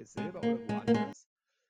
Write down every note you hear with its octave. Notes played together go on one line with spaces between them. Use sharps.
G#3
A#3
G#3
A#3
G#3